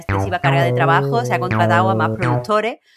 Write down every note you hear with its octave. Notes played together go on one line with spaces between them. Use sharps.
G2
C#3
B2
C#3
B2
A2
B2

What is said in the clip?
excesiva carga de trabajo, se ha contratado a más productores,